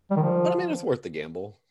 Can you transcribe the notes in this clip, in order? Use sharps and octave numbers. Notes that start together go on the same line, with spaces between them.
G3
D#3
F3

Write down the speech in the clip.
But I mean, it's worth the gamble.